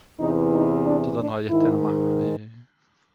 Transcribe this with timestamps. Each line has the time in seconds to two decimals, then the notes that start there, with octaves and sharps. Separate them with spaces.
0.19 E2 C3 E3 D#4
0.52 D#4
0.84 D4
1.17 D4
1.49 G#2 D#3 E4